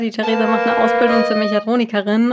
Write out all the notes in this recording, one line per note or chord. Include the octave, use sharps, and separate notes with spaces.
A#3 B4 A5
D#5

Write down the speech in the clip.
Die Theresa macht eine Ausbildung zur Mechatronikerin.